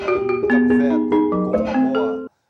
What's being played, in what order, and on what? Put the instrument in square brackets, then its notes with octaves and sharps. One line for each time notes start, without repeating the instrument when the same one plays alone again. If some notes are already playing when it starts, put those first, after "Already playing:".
Already playing: [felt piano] G4
[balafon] F#4
[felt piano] G4
[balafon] F#4
[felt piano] G#4
[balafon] B3
[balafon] B3 [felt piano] G#4
[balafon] D#4
[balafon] D#4 [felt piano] G#4
[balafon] F#3 [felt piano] A#4
[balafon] A3 [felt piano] C5
[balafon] C4
A4